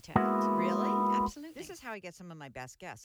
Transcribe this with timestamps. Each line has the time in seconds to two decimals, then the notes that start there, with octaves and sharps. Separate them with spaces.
0.16 G#3 A#3 B3 E4 F#4